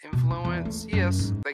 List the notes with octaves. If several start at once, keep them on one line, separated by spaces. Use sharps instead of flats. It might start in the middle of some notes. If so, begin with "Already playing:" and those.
B2
D#4
E2
A3
F#2
G#2